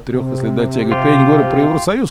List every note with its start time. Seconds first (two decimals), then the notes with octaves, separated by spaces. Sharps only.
0.14 C3
0.92 F4 G4